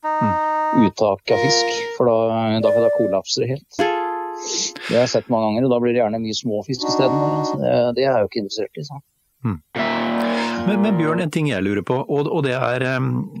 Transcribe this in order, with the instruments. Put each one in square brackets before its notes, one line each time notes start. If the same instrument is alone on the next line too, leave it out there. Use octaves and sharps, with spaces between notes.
[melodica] D#4
[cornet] F4 [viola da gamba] A#4
[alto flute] D5
[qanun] F4 G#4 A4
[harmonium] D4 D#4 F#4
[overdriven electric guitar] A#2 E5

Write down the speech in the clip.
Mm. Uttak av fisk. For da, da, da kollapser det helt. Det har jeg sett mange ganger, og da blir det gjerne mye små fisk isteden. Det, det er jeg jo ikke interessert i. sånn. Men, men, Bjørn, en ting jeg lurer på, og, og det er